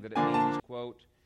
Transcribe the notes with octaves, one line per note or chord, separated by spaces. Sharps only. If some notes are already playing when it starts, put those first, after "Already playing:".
D3 F3 A#3 D4 G#5
A5